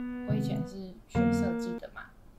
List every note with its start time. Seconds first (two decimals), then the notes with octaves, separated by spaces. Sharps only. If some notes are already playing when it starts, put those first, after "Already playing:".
Already playing: B3
0.30 C3 D#3 G#3 C4
1.15 F2 D3 F#3 A#3 B3